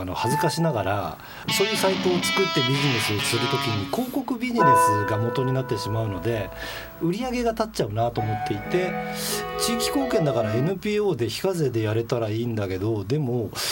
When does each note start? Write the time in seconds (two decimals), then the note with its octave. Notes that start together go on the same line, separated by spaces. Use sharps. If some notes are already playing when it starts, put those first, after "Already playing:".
0.18 A5
1.49 A3
1.76 C2 F#2
2.22 E4
2.74 D3 B3
3.19 C#3
4.58 E4 B4 A5
8.18 D3 F#5
8.60 E3 G#3
9.31 F#4 G#4 B4
10.01 E5
10.35 A3 D#4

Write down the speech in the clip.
あの恥ずかしながらそういうサイトを作ってビジネスをする時に広告ビジネスが元になってしまうので売り上げが立っちゃうなと思っていて 地域貢献だから NPO で非課税でやれたらいいんだけどでも